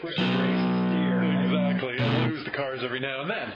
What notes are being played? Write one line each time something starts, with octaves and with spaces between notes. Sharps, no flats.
F#3 B3
B2 A3